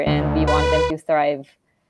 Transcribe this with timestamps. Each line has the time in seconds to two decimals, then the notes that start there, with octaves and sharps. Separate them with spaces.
0.07 D2
0.47 B4